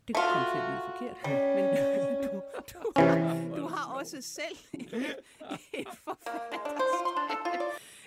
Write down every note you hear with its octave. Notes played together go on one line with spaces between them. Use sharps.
A3 F4 F#4
G3 C#4
C3 E3 C#4
A#3
G#3
D4
C5
F4
C6
D4
A4
F4
D5